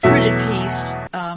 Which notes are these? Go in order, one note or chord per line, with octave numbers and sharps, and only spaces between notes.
E2 B2 F#3 A3 E5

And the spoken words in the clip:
printed piece, uh,